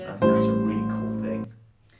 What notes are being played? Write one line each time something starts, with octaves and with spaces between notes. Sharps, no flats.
A1 A2 G3 C5